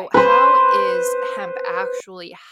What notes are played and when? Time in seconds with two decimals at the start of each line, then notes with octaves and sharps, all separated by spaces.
0.14 B4 C5